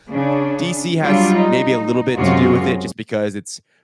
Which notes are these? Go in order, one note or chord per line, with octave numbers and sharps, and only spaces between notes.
C#3 D4
F#3 G3 D4 F4
D#4
F#2 C3 G#3 F4 F#4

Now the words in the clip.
DC has maybe a little bit to do with it just because it's